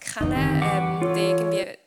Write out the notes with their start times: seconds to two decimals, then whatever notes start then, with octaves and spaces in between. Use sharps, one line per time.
0.21 F#1 E2 C#3 D#4
0.35 D3 D#3 C4 G4
0.62 E3 F#5 C#6 D6
1.02 F4 A4 C#5